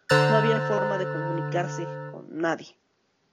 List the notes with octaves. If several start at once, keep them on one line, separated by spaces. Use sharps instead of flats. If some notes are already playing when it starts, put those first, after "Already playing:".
D3 C5 A#5 E6 F#6 A6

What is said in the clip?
No había forma de comunicarse con nadie,